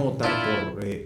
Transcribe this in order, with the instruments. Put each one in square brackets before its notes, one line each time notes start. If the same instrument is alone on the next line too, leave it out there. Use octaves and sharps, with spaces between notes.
[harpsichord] D4 [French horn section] E4 [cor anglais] F4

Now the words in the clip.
votar por eh,